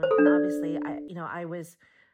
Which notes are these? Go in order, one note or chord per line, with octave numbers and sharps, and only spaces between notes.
C5
A4
D4
D5